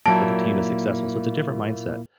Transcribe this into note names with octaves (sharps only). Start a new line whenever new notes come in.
A#2 F#3 A#3 E4 A5 D7